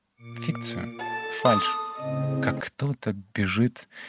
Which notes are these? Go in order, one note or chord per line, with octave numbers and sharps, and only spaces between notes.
A#2 D6 C#7
A4 A5
D#6
A2 C#3 C4 D#5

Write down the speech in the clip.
фикцию, фальш как кто-то бежит